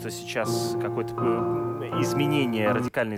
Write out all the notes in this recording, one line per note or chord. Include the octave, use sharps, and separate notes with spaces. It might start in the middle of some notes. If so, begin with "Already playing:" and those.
Already playing: A#2 F3
A#2 F3 D6
A#2 F3 D#6
D6
D#6
A#2 F3 E6
B2 D#6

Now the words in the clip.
сейчас какое-то э, изменение, радикальное